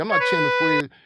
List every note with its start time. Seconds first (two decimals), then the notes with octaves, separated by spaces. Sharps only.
0.11 C#5
0.21 B4